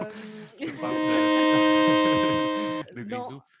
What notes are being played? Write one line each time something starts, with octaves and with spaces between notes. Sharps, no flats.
D#4 C5